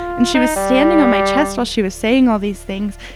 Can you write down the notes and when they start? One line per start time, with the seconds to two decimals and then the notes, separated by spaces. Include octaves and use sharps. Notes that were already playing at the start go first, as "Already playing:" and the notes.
Already playing: F4
0.34 D#4
0.56 G3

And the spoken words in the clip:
and she was standing on my chest while she was saying all these things